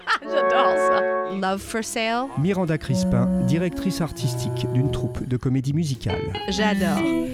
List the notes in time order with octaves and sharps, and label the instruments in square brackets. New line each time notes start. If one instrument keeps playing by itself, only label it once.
[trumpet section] A3 F#4 C#5
[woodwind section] F#3
C#4
B2
[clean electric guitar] A4
G#4
G3
E4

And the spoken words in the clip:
J'adore ça. Love for Sale. Miranda Crispin, directrice artistique d'une troupe de comédie musicale. J'adore.